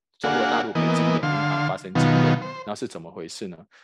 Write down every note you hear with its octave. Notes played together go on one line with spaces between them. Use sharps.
A#3 D4 F#4 G#4 F5 F#5
E3 A#3 B3 D#5
D3 F5 C6
B2 D#3 F#3 B3 F4
C5